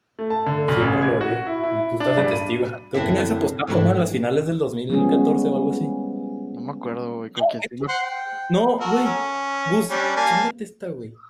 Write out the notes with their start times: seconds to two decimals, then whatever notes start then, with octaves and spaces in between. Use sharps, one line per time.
0.19 A3
0.30 A5
0.46 D3
0.68 B1
0.81 A1
1.02 G#6
1.21 F#4
1.47 E4
1.63 E4
2.00 D4
2.18 G2
2.31 D#7
2.94 F#2 D3 C4 E4 E5
3.67 G#2 C3 A3 D4 E4
4.90 F3 G3 G#3 B3 C#4 G#4
7.89 C5 F#5
8.03 G5
8.80 F#4 A4 A#4
9.04 C#4
9.90 G3 C#4 D4
10.16 A#3 G#5 A5